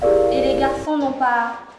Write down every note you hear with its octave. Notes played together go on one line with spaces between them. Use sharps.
E4 G4 G#4 A#4 D5 F5